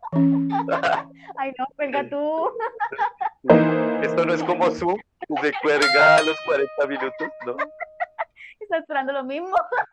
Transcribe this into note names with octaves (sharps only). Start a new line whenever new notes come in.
E3 C#4
E3 A#3 D#4 C5
F5
D#5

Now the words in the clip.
Ay, no, pelga tú. Sí. Esto no es como Zoom, que se cuelga a los 40 minutos, ¿no? Está esperando lo mismo.